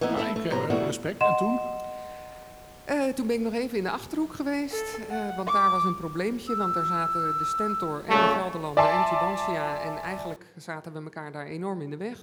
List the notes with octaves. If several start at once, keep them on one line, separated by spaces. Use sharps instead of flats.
E3 A3 B3 D#4 E4
A3 E4 A4 E5
A3
A2 C3 F#3 B3 A#5
B2 E3 G3 A3 F#4 G#4
D#5 F#5 C6 E7
A4
F#5
D6
E6
A#2 C#3 A3 C#5
D5 E5 G#5 A5 C6 D6